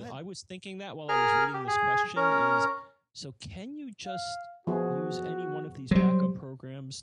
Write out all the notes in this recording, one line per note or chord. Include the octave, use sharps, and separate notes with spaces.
G#4 A#4 F6
G4
G#4
C#4 A#4
F5
F3 B3 F#4 G#4
F#3 G3 C5